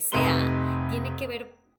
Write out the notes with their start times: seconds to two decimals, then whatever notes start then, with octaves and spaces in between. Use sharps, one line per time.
0.12 F1 C3 D#4 B4 C6 G7